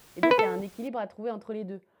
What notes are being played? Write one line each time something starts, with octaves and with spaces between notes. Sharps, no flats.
E4
B4
A4